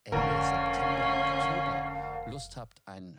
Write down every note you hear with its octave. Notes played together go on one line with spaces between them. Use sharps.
F1 D2 C#4 A#4 F5